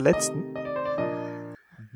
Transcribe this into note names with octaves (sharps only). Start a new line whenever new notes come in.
C3 D#3 A3 D#5
D#5
D5
C5
D5
A#2 F3 A#3 D4 D#5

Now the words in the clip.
letzten.